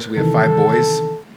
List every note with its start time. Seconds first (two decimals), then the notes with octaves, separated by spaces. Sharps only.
0.17 C3 D#3 E3 A4